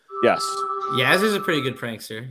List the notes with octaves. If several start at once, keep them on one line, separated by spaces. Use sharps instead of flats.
G4 D6 E6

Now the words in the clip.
Yes. Yaz is a pretty good prankster.